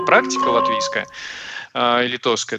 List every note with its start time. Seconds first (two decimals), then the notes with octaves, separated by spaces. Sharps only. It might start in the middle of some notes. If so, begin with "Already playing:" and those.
Already playing: F#4 C6
0.18 C4
0.36 C#6
0.42 C#5 C6
0.53 C#6
0.59 C6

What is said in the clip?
практика латвийская э, литовская.